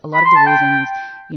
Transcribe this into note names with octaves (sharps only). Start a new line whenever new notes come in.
B5
C6
A5
G5